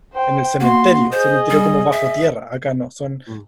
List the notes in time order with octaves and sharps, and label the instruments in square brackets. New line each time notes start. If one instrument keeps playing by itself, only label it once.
[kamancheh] C5 G5
[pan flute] A#3 [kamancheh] F#4 C6
[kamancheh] G#4 D#5 [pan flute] C5
[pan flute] G3
E5